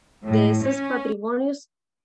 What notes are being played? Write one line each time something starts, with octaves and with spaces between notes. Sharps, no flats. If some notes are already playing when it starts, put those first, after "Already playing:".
A2
C#4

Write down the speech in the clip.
de esos patrimonios